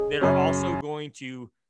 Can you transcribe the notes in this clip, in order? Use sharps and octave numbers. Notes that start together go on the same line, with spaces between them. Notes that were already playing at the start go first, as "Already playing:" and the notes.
Already playing: G#4
F#2 C#3 F#3 C#4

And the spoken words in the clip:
that are also going to